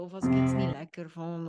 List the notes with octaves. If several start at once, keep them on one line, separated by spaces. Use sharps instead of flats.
F2 C3